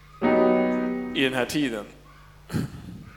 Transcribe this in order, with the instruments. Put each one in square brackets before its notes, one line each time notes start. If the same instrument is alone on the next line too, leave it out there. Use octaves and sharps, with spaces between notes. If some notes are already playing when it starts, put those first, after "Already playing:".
[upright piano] F#3 B3 D#4 G4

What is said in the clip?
i den här tiden.